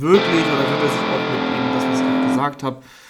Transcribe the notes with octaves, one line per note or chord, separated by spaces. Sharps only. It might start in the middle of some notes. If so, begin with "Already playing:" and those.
A3 C4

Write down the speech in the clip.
wirklich oder wird er sich auch mit eben das, was ich gerade gesagt habe,